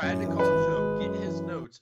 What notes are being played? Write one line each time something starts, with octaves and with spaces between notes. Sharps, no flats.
F#2
E3
B4
G#1
G#3
F#2
E3